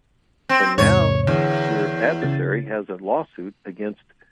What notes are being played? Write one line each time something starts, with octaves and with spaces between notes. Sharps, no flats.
C4
E2 G#2 C3 C#5
E2 D3
C#3 A6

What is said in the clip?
So now your adversary has a lawsuit against